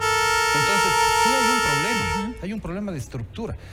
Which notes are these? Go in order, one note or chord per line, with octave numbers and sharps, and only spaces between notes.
A4 A#4